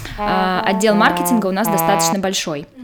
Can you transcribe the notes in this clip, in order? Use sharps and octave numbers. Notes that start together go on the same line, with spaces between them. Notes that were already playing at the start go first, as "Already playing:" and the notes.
G#3
A3
F3
E3